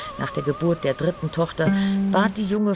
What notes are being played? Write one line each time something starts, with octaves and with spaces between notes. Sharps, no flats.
G3